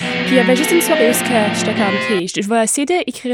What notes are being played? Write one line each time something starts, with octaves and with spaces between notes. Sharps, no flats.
F2 B3
F#3
B3 A4
C4 D#4
A2 F3
G4 C5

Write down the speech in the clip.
Puis il y avait juste une soirée où j'étais comme OK, je vais essayer d'écrire